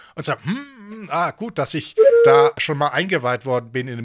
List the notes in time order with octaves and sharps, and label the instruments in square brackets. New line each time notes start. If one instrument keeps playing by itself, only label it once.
[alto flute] A4
C#5
A#4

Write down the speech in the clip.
Und sagt, hm, ah, gut, dass ich da schon mal eingeweiht worden bin in den